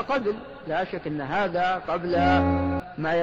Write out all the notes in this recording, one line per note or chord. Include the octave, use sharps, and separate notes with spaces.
F2 C#4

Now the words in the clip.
قبل لا شك أن هذا قبل ما